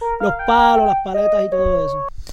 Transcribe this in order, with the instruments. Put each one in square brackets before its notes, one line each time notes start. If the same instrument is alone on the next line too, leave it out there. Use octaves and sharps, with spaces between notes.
[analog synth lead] A#4
F5
G5
G5
D#5
C#5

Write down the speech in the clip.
los palos, las paletas y todo eso.